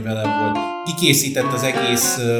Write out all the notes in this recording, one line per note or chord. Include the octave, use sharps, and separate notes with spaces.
D4
F4
C#3 A3
G3 A#3 G4
F#3 C4